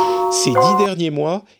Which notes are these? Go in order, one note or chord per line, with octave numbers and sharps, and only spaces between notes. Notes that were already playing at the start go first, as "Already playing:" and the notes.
Already playing: F#4 A#4 F5 A#5 C#6
C5 F#5 C6